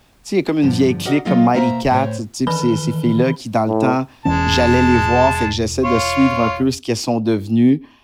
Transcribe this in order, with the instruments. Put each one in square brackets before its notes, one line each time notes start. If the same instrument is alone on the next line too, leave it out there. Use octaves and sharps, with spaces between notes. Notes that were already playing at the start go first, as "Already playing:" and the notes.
[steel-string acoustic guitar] G2 D3 F3
F#4 G4 A#4 D5 D#5 F#5
F#3 A#3 F4 A4 D#5 F5
B2 A#3 C5 E5 G#5 A#5
A2 C5 C#5
[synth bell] D#3 E3 B4 B5 G7
[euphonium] A2
[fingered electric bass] E1 E3 C#4 [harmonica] G#3 A5
[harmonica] F4 C#5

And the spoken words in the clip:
sais, il y a comme une vieille clique comme Mighty Cat, tu sais, ces, ces filles-là qui, dans le temps, j'allais les voir, fait que j'essaie de suivre un peu ce qu'elles sont devenues.